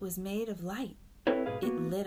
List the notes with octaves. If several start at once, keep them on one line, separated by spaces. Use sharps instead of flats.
C4 E4 A4 B4 C#5
B1 G#2 G#4 B4 F5
A#3 B3 F#4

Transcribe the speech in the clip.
was made of light. It lit